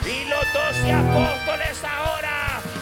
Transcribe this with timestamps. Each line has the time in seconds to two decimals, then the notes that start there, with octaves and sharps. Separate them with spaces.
0.25 A5
0.63 E2 B2 B3
1.02 G5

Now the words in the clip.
Los doce apóstoles ahora